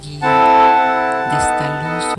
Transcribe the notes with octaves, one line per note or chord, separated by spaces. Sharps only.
C4 E4 A4 F#5 A5
C4 E4 A4
B3 D#4 A4
B3 D#4 A4 D#5 F#5